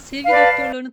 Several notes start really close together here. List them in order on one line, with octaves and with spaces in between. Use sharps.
F5 B4 D5 A5